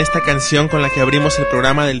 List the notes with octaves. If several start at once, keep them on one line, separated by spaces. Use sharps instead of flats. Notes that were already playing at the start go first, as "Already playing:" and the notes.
Already playing: D5
C5
C#5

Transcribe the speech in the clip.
esta canción con la que abrimos el programa del